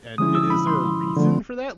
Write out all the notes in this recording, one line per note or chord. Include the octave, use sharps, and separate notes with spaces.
D3 F3 G#3 C#4 E4 D#6
E6
B5
C6
D3 F3 A3